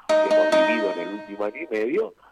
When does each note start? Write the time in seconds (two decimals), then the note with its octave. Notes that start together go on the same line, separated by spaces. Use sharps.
0.09 D#4
0.31 D#4
0.52 D#4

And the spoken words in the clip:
que hemos vivido en el último año y medio,